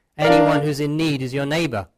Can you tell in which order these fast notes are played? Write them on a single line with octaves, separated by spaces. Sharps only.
D5 A#4 F5 D4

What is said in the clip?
Anyone who's in need is your neighbor.